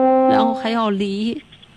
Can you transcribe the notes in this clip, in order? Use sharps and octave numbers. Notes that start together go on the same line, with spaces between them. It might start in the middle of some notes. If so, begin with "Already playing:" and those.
Already playing: C4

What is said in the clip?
然后还要离，